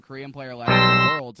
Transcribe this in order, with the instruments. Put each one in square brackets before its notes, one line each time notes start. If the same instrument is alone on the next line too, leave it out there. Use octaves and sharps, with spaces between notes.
[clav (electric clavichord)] B1 G3 A5 [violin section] C6 E6 A#6